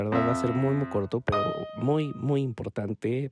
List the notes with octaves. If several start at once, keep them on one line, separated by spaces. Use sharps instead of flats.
F2 E5
D#5 D#6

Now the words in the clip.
verdad va a ser muy, muy corto, pero muy, muy importante